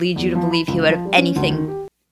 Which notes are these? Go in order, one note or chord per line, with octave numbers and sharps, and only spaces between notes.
E2
F3
B5
C#2
F3
G3
C#4
D2
D#3
G4